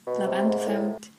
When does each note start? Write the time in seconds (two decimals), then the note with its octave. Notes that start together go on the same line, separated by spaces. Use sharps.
0.07 B2
0.26 C3
0.47 G#2
0.67 A2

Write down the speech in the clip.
Lavendelfeld